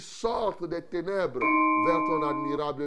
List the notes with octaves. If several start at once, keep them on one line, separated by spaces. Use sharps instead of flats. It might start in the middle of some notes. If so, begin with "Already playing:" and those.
D#4 D#5 C6 C#7 D7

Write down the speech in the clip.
sortent des ténèbres vers ton admirable